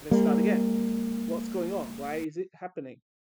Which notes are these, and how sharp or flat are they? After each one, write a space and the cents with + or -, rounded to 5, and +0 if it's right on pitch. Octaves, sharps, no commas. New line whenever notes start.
G3 +40 A#3 -20